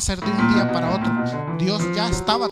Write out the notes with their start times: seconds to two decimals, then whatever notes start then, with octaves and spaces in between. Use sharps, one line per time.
0.22 A2
0.38 A#2
0.54 B2
0.69 B2
0.86 A2
1.01 A#2
1.17 B2
1.32 D3
1.47 E3
1.80 F3
2.11 F#3
2.27 G3